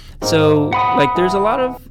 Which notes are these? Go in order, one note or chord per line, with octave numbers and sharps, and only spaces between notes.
G#2 A#3 G5
F#5 B5 D#6
E3 B4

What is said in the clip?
So like, there's a lot of